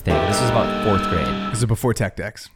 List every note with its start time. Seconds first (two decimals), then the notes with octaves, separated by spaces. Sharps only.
0.10 G2 C3 G3 D#4 G4 A4 B4 E5
0.30 A#3 B3 E6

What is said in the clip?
thing. This was about 4th grade. this is before Tech Decks.